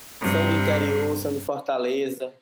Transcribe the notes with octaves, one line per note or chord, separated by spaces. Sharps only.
G2 C3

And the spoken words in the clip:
são do interior, são de Fortaleza.